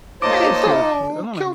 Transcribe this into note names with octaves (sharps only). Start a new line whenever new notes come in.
A#3 D#4 F4 C5 C#5 D#5 A5 D6